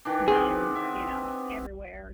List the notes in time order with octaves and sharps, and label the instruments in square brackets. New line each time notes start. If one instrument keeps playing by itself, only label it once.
[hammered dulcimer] D#3 E3 D4
[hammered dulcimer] C3 B3 C4 [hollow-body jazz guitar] G#4
[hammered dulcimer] E5